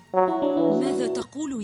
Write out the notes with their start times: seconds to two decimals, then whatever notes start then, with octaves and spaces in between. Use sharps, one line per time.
0.13 F#3
0.28 E4
0.42 D4
0.57 E3 E4
0.71 F#4
0.86 F#4